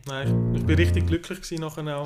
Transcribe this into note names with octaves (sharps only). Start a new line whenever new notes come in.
A#1
F2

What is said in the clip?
Nein, ich, ich bin richtig glücklich gewesen nachher auch.